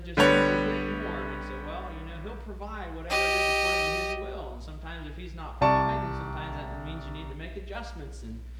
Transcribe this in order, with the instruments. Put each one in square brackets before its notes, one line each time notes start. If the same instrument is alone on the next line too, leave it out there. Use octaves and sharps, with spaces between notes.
[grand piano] D3 G3 B3 C#5
[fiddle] G4 D#5
[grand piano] C2 D5 A5 C#6